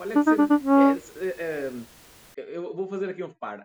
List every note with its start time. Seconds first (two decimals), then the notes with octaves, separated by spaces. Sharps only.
0.15 D4
0.27 D#4
0.39 D4
0.50 D4
0.62 C#4